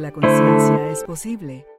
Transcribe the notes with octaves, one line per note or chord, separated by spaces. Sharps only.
D3 A3 E4 C5
A4